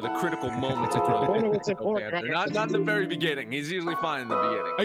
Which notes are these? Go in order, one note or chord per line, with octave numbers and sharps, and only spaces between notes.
E4 A4 F#5
G#4 A4 B4 A#5
F3
E3 D4 F4
F#5 C#6
B4 D#5 E5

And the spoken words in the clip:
the critical moment to throw the When it's pick. important, right? Not not in the very beginning. He's usually fine in the beginning. Are